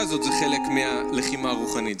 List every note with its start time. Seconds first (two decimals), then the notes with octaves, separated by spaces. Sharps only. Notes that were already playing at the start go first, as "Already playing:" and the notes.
Already playing: D#4
0.10 G#4
0.22 A5
0.29 C4 G#5 A#5
0.47 C4
0.67 D#4
0.85 G#4
1.04 C4
1.22 C4
1.42 D#4
1.60 G#4
1.68 A#5